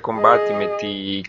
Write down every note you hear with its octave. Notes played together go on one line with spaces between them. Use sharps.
G#4 D#5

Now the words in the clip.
combatti metti il